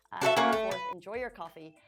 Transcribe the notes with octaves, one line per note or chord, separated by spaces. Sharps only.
D4 F#4 A4 E5
A3 A#3 C#4 F#4
A3
B4